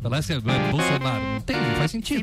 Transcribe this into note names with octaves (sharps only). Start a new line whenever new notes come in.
D3 F3 G3 G#3
F3 C4 F#4 C#5 D#5 G#5
C4
D3 A#3 F4 F#4